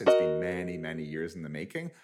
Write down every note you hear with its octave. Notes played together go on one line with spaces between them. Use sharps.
F#4 A#4 D#5